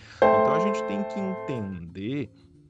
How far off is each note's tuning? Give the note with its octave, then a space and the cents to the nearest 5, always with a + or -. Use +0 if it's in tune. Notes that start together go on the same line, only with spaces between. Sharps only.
A3 -5 C5 +0 G5 +0